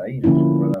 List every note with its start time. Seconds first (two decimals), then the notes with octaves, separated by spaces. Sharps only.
0.24 D3 F3 A#3 C#4 E4